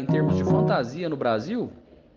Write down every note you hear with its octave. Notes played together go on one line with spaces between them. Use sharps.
D#3 F#3
F#2
D#3 F#3